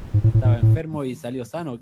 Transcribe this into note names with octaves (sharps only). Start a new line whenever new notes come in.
G#2
A2
A2
A2
A2